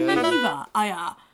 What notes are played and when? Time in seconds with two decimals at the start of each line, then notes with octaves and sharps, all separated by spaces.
0.08 G4
0.16 B3
0.23 E4
0.31 B4